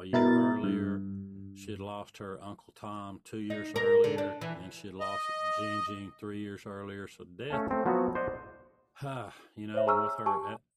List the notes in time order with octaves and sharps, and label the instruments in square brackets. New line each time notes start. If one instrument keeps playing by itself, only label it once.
[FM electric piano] B2 E4 A#4 A6
G2
[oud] D#4
A#4
D3
D4
E3
[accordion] D#5
[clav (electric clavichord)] A3 C#4 F5 A5
A3 C4
F3 F#3 B3 F#4
C5 D5 D#5 F#5
[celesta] C5 C#5 E5
G#4 G#5 A#5 C#6 E6 F6
E6
G4 G#5 A5 C#6